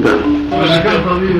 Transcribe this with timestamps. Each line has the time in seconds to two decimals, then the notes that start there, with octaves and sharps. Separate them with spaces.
0.10 G#4
0.24 D4
0.52 F5
0.69 E5
0.95 B4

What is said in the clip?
نعم. إذا كان طبيب